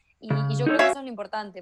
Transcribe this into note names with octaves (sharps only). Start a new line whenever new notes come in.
C#3
D#4 A4 C#5
F#4 C#5 E5 F5 G#5